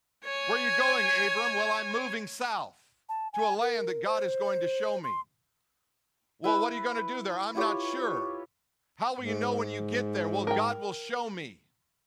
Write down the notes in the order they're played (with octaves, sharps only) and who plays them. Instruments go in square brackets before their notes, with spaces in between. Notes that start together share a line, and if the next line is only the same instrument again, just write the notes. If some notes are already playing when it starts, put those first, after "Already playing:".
[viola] C#5 G#5
[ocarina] A5
G#5
A#4
C5
C6
[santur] E4 B4 B5
E4 F4 G4 C#5
[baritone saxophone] G#2
[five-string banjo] A#4 G5